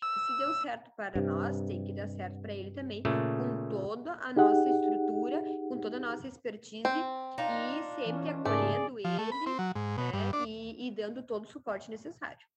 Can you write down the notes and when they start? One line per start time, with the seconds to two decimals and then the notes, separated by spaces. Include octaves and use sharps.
0.02 E6
1.15 G2 C3
3.05 A#2 C#3 A3
4.37 D#4 G4 G#4 F#5
6.85 C4
7.38 D4 D#4 F4
8.05 E3 C#4
8.45 G#2 C#3 A3 A#3 G#4 D5
9.04 F3
9.19 A3
9.32 B5
9.46 C4
9.59 F#3
9.75 G#2
9.98 B2
10.13 G2
10.33 D4